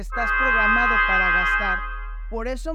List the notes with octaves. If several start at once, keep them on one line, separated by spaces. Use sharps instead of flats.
C#4 G#4 C5 C6 D#6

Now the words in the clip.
estás programado para gastar, por eso